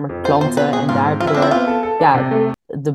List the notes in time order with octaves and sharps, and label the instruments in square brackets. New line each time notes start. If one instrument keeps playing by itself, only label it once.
[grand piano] F2
[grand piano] F4 [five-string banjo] C5
[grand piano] B2 [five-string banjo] C5
[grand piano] C4 [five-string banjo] B4
[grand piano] B2 [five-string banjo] G#4
[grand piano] G#2 [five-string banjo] F4
[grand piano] C4
[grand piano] F3 [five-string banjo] F4
[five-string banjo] E4
[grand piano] C4 [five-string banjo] D4
[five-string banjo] E4
[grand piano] B3 [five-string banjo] F4
[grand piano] A4
A4
D4
C3
A3